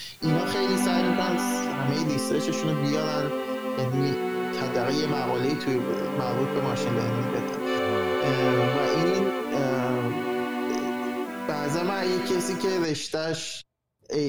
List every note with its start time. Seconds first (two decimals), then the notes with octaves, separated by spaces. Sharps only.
0.24 G3 B3 D4
2.08 A3 C4 G4
3.92 F#3 B3 F#4 A4
5.76 D3 G3 C4
7.61 C4 F#4 A4 D5
9.45 B3 D4 F#4
11.29 G3 B3 E4 B4